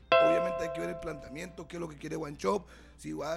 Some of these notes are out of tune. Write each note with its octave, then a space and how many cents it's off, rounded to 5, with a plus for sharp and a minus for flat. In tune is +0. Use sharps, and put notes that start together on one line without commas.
C5 -10 E5 +20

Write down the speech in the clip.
Obviamente hay que ver el planteamiento, qué es lo que quiere Guanchop, si va a